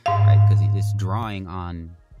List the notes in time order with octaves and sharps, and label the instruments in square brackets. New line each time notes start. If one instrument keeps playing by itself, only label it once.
[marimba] G#2 F5